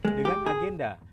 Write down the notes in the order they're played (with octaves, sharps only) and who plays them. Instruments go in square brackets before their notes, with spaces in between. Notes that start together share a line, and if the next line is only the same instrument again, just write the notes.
[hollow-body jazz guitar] G#3
G4
G#4